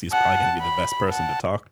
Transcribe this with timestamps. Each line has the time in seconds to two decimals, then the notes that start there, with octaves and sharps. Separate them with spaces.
0.12 F#5 A5
0.61 B5
1.10 F#5 A5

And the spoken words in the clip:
He's probably going to be the best person to talk